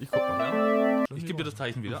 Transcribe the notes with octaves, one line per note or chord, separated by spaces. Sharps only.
C4 D5
E5
A3
E5